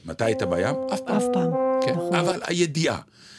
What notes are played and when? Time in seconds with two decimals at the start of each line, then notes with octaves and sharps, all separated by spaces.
0.22 C4
1.08 B3
1.52 C4
1.95 F3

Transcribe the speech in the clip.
מתי היית בים? אף פעם. אף פעם. כן, נכון. אבל הידיעה.